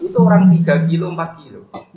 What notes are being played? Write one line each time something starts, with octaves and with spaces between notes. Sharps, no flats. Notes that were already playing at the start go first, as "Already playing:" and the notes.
F3
F3
F#3
E3